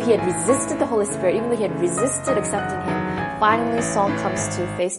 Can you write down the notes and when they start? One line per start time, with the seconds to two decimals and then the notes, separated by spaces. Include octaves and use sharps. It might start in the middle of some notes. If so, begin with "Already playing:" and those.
Already playing: A2 E3
0.18 B1 G#5
0.48 A2 E3 C#5 C#6
0.78 F#2
1.08 C#3 E3 A3
1.38 F#2
1.68 C#3 E3 A3
1.97 F#1 D#5 D#6
2.27 E2 D#3 F#3 D#5 D#6
2.58 F#1 F#5 F#6
2.88 E2 D#3 F#3
3.17 A1 G#5 G#6
3.47 A2
3.52 E3
3.78 A1
4.07 A2 E3
4.36 G#1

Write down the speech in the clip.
he had resisted the Holy Spirit, even though he had resisted accepting him, finally Saul comes to face